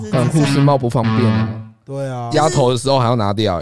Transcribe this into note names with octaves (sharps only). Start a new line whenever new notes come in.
D#3
C#3
A2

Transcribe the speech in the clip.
就，是干护士帽不方便啊，对啊，压头的时候还要拿掉。